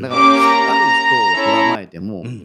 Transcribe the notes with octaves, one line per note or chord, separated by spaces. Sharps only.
A#3 C#4 G4 D6
A#5
C#4 E4 A4